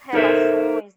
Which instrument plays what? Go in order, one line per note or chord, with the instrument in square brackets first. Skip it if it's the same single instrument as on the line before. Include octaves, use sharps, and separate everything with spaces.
[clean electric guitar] D#4 A4 A#4 C5 E5